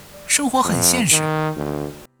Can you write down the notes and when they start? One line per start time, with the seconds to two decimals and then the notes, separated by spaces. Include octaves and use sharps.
0.64 F2
1.11 D#3
1.56 D2